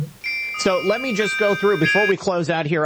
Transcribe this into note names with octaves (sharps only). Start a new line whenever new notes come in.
C7 D7
D#6
G6 D7
G#6 C7 D7 D#7 F7 G7